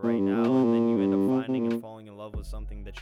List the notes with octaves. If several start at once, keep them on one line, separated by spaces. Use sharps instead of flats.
A#2
G2
A#2
C3
A#2
G2
C3
C3
A#2